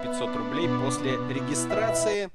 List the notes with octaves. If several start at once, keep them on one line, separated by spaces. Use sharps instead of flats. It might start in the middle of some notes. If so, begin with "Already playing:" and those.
Already playing: B3 E5
D4
B2
B2
E4
B4 E5
E5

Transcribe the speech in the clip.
500 рублей после регистрации.